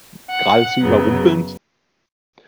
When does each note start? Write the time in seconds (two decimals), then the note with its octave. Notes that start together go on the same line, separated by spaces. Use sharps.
0.30 F#5
0.81 F#2 C#3 F#3 B3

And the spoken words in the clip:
geradezu überrumpelnd.